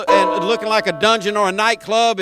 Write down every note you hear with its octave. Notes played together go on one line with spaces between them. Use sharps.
A3 D#4 B4 C5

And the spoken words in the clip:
and looking like a dungeon or a nightclub.